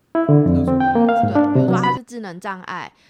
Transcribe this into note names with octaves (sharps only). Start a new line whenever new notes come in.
E4
D3
F2
C4
G5
A#3
F5
G#2
D4
C3
F#3
B5